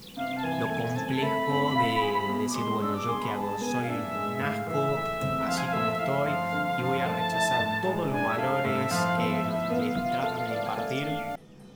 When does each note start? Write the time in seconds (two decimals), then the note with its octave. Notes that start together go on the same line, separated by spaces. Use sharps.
0.17 C3 F5
0.37 A5
0.43 E3 G#5
0.63 A5
0.69 A3 G#5
0.96 C4 A5
1.05 G#5
1.15 A5
1.22 A3 B5
1.49 C4
1.75 F4
2.02 G#4
2.29 B2 B5
2.49 D6
2.55 G#3 C6
2.82 D4 E6
2.95 D6
3.08 G#4 C6
3.21 B5
3.34 G#3 A5
3.61 B3 G#5
3.82 F5
3.88 D4 E5
4.15 G#3
4.40 A2 F5
4.67 E3 E5
4.93 A3 E5
5.20 C4
5.47 F3 F5
5.57 G#5
5.66 F5
5.73 A3 E5
5.92 E5
5.99 E4 F5
6.26 F3
6.52 D3
6.79 F3
7.06 A3 A5
7.32 E4
7.59 A2
7.86 G#3
8.12 D4 G#5
8.28 E5
8.38 A4 F5
8.65 A2 E5
8.90 F3 F5
9.17 B3 E5
9.44 E4
9.70 B3 F5
9.97 F4
10.23 A4
10.50 D5
10.67 G#5
10.77 A3 F5
11.03 D4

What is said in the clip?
lo complejo de, decir, bueno, yo qué hago, soy nazco así como estoy y voy a rechazar todos los valores que me tratan de impartir